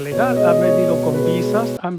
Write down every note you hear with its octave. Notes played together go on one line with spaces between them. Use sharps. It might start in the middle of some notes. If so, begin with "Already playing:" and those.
B2 C#5
G#3 D#5
G#3 C#5
B2
G#3 B4
G#3